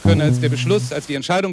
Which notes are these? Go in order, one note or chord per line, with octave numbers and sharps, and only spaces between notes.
G2
D3
B2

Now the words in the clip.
können, als der Beschluss, als die Entscheidung